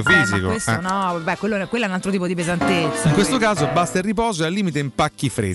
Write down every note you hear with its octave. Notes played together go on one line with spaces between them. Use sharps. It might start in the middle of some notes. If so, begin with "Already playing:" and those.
F6 A#6
G2 C#3 C4 C#4 F5 F6
A#3 E4 C#6
G2 D3 D#3
A1 B2 E5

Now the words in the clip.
ah, vabbè, fisico. Ma questo eh. no, vabbè, quello, quello è un altro tipo di pesantezza. In questo questo, caso cioè. basta il riposo e al limite impacchi freddi.